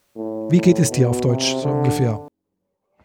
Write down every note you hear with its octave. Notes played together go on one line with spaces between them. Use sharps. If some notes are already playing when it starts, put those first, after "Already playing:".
A2
A2
B2
C3
D3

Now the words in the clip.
Wie geht es dir auf Deutsch so ungefähr?